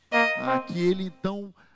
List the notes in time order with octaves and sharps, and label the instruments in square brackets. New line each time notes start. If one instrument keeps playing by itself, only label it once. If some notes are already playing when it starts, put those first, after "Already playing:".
[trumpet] A#3 [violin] D#5
[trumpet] C4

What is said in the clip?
ah, que ele então,